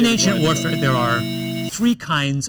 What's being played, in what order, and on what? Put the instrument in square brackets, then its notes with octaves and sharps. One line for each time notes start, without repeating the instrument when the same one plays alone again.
[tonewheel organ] C3 F#3 A#3 E4 E5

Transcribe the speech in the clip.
David ancient Goliath warfare, clip. there are three kinds